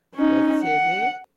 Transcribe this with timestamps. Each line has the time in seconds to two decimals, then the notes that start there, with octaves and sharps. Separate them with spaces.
0.16 C#4 D#4
0.64 F#5